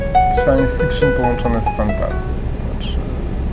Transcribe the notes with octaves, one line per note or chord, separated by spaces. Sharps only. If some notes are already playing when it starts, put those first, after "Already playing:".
Already playing: C#5
F#5
B4
B4
B4
B4
G#5
G#5
G#5
E5
F#4